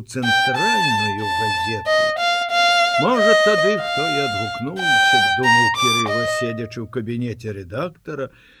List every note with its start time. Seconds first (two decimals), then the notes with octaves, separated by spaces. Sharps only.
0.24 G5
0.57 A5
1.22 A5
1.87 D#5
2.19 F5
2.51 F5
3.17 D#5
3.82 F5
4.79 G5
5.45 A#5
5.77 D6
6.09 D#5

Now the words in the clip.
цэнтральную газету. Можа, тады хто і адгукнуўся б, думаў Кірыла, седзячы ў кабінеце рэдактара,